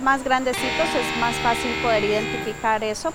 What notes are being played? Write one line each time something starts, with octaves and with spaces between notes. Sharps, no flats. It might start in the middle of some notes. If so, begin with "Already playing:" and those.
G4 A#4